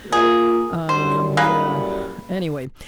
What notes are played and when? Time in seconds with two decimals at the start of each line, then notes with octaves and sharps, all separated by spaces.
0.12 A#3 F4 G#4
0.89 F#2 A2 G3 C5
1.37 A#3 G#4 B4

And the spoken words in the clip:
right. Um, yeah. Anyway,